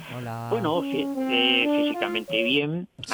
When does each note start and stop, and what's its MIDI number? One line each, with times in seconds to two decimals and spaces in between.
0.73 1.13 61
1.14 1.62 60
1.62 1.93 62
1.93 2.16 65
2.27 2.47 73